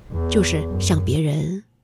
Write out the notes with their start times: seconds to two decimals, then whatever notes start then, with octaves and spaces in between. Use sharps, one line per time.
0.12 E2
0.70 F#2